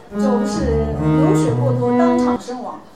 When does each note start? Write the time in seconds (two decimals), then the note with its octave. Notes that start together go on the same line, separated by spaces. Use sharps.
0.12 G#3
0.61 D2
0.97 D#3
1.52 B2
1.87 B3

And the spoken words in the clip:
就是流血过多，当场身亡。